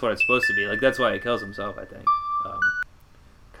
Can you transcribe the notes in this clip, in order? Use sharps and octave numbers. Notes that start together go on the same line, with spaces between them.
E7
A6
D6
F#6